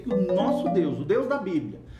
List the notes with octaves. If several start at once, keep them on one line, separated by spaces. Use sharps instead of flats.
F3 B4
C#5
B3 D4
D5
F3 F5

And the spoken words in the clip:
que o nosso Deus, o Deus da Bíblia,